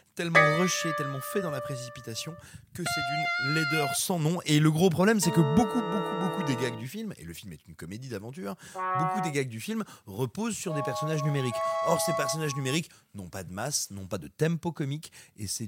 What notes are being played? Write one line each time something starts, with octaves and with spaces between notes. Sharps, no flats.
D5 D#6 G#6 A#6 B6 C#7
F5
A3 D4 A4 A#5
E3
F#3
D#5 G#5 C#6
E5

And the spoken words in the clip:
tellement rushés, tellement faits dans la précipitation que c'est d'une laideur sans nom. Et le gros problème, c'est que beaucoup, beaucoup, beaucoup des gags du film, et le film est une comédie d'aventure, beaucoup des gags du film reposent sur des personnages numériques. Or, ces personnages numériques n'ont pas de masse, n'ont pas de tempo comique, et c'est